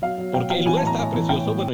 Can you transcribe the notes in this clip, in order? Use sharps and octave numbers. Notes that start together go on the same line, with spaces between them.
F#3 F5
F#3
F#3 G5
F#3 G5
E3 G#5
A5
A2 A#5
A2 G#5
E3
A2 G5
A2